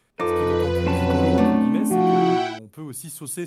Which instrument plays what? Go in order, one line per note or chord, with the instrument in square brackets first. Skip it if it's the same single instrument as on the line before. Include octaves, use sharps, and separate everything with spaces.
[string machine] F2 B4 [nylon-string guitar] F3 [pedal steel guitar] D#4 D6 [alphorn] A4
[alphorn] F#3 [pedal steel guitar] C4 C#4 A5
[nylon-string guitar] A3 D4 D#4
[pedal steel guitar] F3 [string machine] E4 F#5 G5 [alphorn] F#4